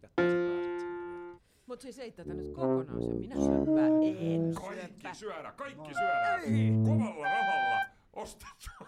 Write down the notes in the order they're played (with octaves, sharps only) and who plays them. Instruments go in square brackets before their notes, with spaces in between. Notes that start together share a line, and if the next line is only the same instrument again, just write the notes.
[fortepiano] F3
[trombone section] D2
C3
A#1
C#2
D#4
E3
[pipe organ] F5
A2
G5